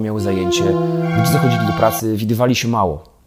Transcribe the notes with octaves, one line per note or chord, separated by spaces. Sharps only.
F4
E3
F5 G5 C#6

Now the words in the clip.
miały zajęcie, rodzice chodzili do pracy, widywali się mało.